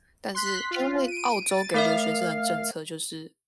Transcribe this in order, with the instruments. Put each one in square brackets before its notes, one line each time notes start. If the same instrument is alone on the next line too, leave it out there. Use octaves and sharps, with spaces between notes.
[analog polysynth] C6 F#6 B6
F4
D7 D#7
A6
[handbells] A3 A#4 E5 [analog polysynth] F5